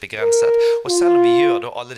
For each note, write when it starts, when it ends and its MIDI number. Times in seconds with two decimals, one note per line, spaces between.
0.20 0.76 70
0.86 1.56 65